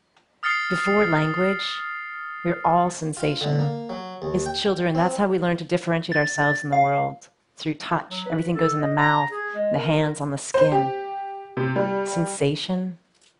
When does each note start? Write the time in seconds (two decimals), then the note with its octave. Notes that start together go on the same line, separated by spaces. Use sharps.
0.43 D#6 F6 A6 C7 C#7 G7
3.17 F4
3.41 D3
3.59 A#3
3.89 F#3
4.22 D#2
4.46 G5
4.95 C4
6.12 A6
6.73 F5
8.11 F#3
8.26 B4
8.55 A4
8.79 D#5
8.97 A#5
9.32 G#4
9.55 G#3
9.76 A#4
10.54 C5
10.72 G4
11.57 C3
11.76 G3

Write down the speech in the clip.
Before language, we're all sensation. As children, that's how we learn to differentiate ourselves in the world through touch. Everything goes in the mouth, in the hands, on the skin. Sensation,